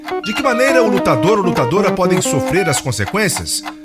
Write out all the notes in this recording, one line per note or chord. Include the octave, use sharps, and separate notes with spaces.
F#4
F6
D#5
E4
B3
D#4
A#3
A#4
G3
F#3
C4
F#5